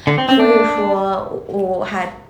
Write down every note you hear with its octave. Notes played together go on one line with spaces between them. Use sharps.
D3
C4
C4
D4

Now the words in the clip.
所以嗯说，我我还